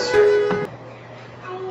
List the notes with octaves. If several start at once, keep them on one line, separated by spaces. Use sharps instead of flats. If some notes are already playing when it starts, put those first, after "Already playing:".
Already playing: B4
G#4